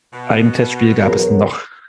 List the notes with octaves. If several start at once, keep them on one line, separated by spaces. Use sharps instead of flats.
B2
E2 D3 F#3 A#4